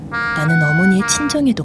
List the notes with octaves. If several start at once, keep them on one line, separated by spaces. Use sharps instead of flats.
A#3
F#5
A#3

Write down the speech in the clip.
나는 어머니의 친정에도